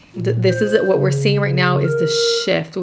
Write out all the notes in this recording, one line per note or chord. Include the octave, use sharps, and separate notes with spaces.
A#2
C5
C#3
A#4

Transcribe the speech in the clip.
this is what we're seeing right now is the shift